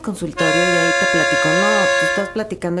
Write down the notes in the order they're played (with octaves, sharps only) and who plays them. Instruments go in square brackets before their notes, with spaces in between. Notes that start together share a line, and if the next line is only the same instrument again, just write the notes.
[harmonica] F4 C#5